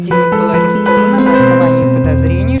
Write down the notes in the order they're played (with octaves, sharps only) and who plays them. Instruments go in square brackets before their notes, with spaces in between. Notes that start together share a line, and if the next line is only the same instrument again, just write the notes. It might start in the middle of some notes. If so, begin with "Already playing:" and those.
Already playing: [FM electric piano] F3
[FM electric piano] F3 [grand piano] B4
[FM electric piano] G#3 [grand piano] A4
[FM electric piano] F3 [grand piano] B4
[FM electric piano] G#3
[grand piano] B4
[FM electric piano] G#3
[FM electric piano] C4 [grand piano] C5
[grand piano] B4
C5
[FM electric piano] B2
C4
B2
E2
E2